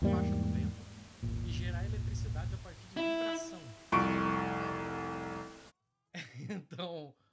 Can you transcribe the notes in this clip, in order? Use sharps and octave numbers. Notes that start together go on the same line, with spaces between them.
E2 G#2 G3 A#3
D#1 G#1 A#2
E4
F1 C2 C#6 D7